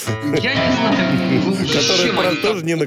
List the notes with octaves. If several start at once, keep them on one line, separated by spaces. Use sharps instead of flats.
A2
F2 C3 E3 F3 D#5
F#4 A#5
D3 F#3 D#4 F4
A#4 D5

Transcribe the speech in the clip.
Я не знаю, Которые, тоже не на.